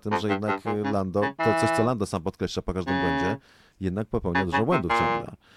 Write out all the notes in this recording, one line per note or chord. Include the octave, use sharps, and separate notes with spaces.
F2
G2
G2
A#2
C#3
C#3
E3
C#3
C#3
C#3
C3
A#2